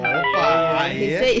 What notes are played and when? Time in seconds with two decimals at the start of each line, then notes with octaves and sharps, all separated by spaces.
0.05 G5
0.14 F5
0.24 B5
0.34 D5
0.43 E5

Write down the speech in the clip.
Opa, aí é aí.